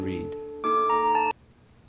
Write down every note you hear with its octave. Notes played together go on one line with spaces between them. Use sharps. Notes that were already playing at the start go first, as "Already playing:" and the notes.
Already playing: D4 A4
A#3 D#4 A4 D6
A#5
A5